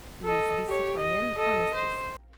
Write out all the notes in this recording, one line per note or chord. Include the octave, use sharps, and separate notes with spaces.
A4 D#5
G4 C#5
D#5
A4 D#5
C5